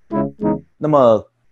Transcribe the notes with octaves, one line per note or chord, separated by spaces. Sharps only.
C#2 C#3 G#3 E4
E2 C#3 G#3 D#4